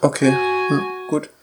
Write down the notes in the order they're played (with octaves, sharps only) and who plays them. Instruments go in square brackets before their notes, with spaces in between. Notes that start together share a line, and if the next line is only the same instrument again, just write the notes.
[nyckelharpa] F#4 G#5